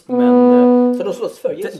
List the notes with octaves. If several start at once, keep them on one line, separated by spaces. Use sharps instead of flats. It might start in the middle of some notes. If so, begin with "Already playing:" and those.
B3